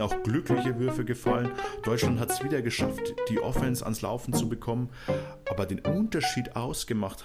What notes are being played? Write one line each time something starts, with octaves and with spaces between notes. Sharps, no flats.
F#4
B2 G#3 B3 F4
F#4
F4
D#4
B2 G#3 B3 F#4
G4
G4
G#4
A4
F#2 D#3 G#3 C4 G#4
F#4
G4
F#2 D#3 G#3 C4
A#4
B4
A#4
G#2 D#3 F#3 A#3 A#4
G#2 D#3 F#3 A#3
F#2 D3 G3 C5
C#5
F#2 D3 G3 D5
F#5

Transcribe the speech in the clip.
auch glückliche Würfe gefallen. Deutschland hat es wieder geschafft, die Offense ans Laufen zu bekommen. Aber den Unterschied ausgemacht